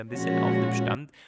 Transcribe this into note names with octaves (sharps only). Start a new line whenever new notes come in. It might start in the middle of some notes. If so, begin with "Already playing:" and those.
A#2 F3 G#3 C#4 F#4